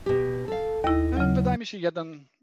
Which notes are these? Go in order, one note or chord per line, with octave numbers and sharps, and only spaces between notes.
B2 G4
A4 F5
D#2 E4 D#5
C#3 F#3